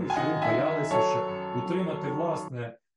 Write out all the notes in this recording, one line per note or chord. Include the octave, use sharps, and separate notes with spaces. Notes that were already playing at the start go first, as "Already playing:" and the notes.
Already playing: F#2 F#3
G#5
D#3 D#5 F#5
E5 G#5
D#3
F#3 A4 C#5
F#2
F#3
D#3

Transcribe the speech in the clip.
вочевидь, боялися, що утримати власне